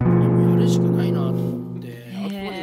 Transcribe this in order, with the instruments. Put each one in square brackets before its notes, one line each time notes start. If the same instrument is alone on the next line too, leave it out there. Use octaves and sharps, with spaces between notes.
[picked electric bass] B2 F3